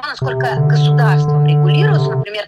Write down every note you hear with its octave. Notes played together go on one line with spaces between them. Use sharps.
C3
D3
D3
D3
C3